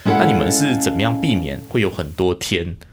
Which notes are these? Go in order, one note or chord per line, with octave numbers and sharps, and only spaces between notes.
G#3 C#4 E4 A4 F5 F#5